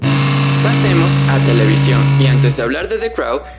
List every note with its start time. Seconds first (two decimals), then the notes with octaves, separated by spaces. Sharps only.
0.03 C#3 E4